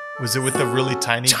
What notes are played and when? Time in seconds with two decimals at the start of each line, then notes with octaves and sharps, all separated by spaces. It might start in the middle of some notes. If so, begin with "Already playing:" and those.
Already playing: D5
0.16 A4
0.55 C#4 F#4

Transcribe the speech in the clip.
Was it with the really tiny, baby?